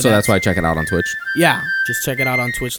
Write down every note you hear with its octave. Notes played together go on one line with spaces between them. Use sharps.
A#6
C7
A#6
A#6
A6
G6
A6
F6
G6
A6
G6
A6
C7
C7
A#6